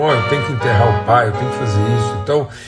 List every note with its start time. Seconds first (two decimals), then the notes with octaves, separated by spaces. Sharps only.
0.09 F#3 A#3 A#4 D5
0.60 F#3 G#3 G#4 B4
1.05 G2 B2
1.33 G#3 B3 C#4 G#4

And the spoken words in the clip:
ó, eu tenho que enterrar o pai, eu tenho que fazer isso. Então,